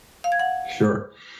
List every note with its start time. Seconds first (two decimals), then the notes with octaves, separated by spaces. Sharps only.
0.24 F5
0.32 G#6
0.39 F#5